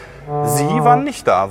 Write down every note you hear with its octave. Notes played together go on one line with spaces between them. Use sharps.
D3
D#3
D3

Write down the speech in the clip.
Sie waren nicht da.